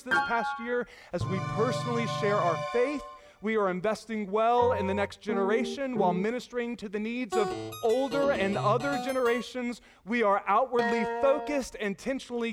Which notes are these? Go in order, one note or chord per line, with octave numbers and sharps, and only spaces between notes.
G#5 C#6 F6 G6
A2 C3 D#3 D5 F#5 C6 D6
F#2 C5 A#5
A#3 G4
F3 G#3 F#4 A4
F#4
A2
D#6
B4
D#3
D#2
A2
C3
D3
B3
C6
C#5
A#3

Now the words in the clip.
this past year as we personally share our faith. We are investing well in the next generation while ministering to the needs of older and other generations. We are outwardly focused, intentionally